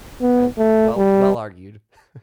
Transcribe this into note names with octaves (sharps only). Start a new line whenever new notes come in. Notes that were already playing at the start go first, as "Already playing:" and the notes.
B3
A3
G3